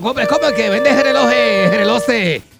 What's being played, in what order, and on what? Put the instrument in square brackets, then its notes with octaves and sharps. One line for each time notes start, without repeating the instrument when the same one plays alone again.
[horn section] A#4 D5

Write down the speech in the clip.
compra. Es como el que vende relojes, relojes